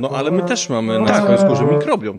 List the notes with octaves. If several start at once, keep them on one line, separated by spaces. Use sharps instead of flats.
C#3
D3
F#3
F3
F#3
A3
G#3
G3
G3
C#3
D3